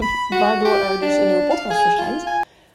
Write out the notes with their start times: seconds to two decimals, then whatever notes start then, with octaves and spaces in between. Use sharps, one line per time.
0.02 B5
0.32 F#4
0.65 G4
1.02 D4
1.51 F5
1.70 G#4
1.98 F4
2.27 G#5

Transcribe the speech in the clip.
waardoor er dus een nieuwe podcast verschijnt,